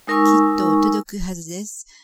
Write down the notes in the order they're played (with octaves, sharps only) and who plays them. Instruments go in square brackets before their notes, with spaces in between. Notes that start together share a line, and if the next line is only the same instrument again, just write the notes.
[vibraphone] G#3 D#4 A#4 G#5 C#6 E6